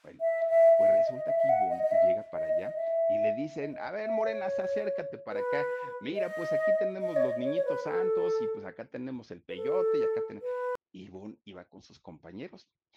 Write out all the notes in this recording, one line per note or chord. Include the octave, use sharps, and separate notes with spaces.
E5
E5
E5
D#5
E5
E5
F#5
D#5
D#5
E5
D#5
D#5
E5
D#5
E5
C#5
B4
D#5
D#5
C#5
D#5
C#5
C#5
B4
A4
B4
A4
B4